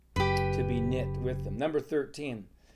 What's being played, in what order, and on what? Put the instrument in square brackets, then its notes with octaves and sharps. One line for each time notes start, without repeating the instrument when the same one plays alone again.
[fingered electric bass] F#1 F#2 C#3 [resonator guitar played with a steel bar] G4 B4